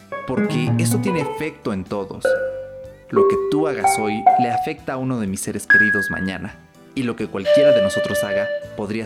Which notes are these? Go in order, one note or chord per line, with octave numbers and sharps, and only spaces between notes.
C#5
G#3
D#3
A#2
B3
B4
A4
C5
G4
G5
F#5
G#6
D5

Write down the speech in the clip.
porque eso tiene efecto en todos. Lo que tú hagas hoy le afecta a uno de mis seres queridos mañana, y lo que cualquiera de nosotros haga podría